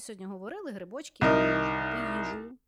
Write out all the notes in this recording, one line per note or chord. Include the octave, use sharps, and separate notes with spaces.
C2 D#4 A#4